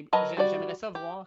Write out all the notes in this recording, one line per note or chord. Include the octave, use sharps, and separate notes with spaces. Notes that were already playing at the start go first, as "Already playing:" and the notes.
F#3 A#4 B4 D#5 A5
G3 F#4 A4 D5
G4